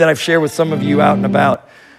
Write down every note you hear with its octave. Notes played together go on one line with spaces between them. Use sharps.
F5 A5
A#2 G3 E5 G5